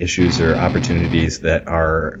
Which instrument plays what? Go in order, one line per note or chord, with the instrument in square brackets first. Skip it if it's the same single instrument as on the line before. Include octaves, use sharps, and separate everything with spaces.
[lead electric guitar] C#2 B2